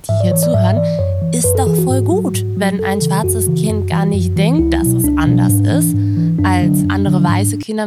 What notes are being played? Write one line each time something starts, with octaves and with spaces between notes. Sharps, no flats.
G#2 E5
D5
E3 C#5
D5
G#2 E5
E3 D5
F#2 C#5
E3
F#2 B4
A4
E3 G#4
F#4
G#2
F#3
G#2
F#3
F#2 A4
C#3 E3
F#2 F#4
C#3 E3
F#2
E3
F#2
E3
C#2 E4
B2 F#3
C#2 D4
B2 F#3
G#2
E3
G#2
E3
F#2 D4
D3 F#3
F#2
D3 F#3
G#2